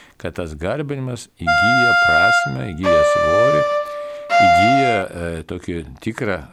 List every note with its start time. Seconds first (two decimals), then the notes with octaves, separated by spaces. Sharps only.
1.47 F5
2.83 D5
4.30 F5